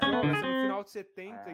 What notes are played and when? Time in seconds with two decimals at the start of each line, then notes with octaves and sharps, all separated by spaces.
0.02 C#4
0.13 B3
0.23 D3
0.33 G#4
0.44 C4